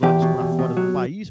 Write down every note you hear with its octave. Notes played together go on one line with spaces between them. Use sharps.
E2 G4
B2
E2
B2
F#3